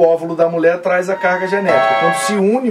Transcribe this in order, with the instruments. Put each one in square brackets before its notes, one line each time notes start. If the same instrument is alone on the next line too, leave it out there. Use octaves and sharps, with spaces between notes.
[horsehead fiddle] A#5
[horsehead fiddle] C#5 G5 [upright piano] E5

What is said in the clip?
óvulo da mulher traz a carga genética. Quando se une,